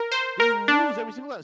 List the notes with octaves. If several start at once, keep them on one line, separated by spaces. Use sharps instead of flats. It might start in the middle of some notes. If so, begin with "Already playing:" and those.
Already playing: A#4
C5
A#4
D4